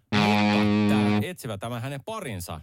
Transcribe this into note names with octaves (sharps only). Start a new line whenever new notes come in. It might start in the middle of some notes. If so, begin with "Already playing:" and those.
G#2